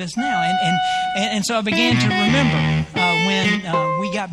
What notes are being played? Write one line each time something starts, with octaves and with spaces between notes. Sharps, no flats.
F#5
E4
B2
F#4
D#2
A4
G#3
C5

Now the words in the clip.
us now. And and and, so I began to remember uh, when uh, we got